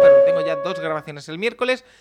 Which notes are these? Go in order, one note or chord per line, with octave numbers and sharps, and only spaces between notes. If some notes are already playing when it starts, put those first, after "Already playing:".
Already playing: C#5